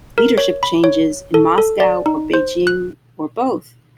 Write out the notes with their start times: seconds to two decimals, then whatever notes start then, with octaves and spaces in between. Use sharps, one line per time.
0.18 A#4
0.38 C#5
0.63 B5
0.84 C#5
1.34 A4
1.58 A4
1.80 D5
2.06 D#4
2.34 C5
2.67 F#6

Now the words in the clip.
leadership changes in Moscow or Beijing or both,